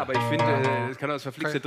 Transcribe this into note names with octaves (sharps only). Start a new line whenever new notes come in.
A#2
A#2
A#2